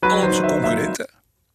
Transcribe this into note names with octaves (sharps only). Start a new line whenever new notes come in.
F#3 B4
D#3 C5
D#3 E5
A#3 E5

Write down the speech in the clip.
al onze concurrenten.